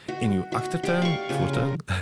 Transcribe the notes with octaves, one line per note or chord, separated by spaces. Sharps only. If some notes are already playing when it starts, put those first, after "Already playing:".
F#4
F#4
G4 D5
F5 C#6
C#3 F4
A#4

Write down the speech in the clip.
in uw achtertuin, voortuin,